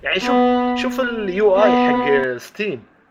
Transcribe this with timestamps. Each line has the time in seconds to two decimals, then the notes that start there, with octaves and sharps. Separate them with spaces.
0.22 B3
1.55 B3